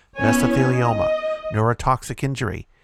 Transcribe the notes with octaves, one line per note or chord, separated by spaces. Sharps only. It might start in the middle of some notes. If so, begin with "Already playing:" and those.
B3 C#4 E4 C#5 G#5
D#5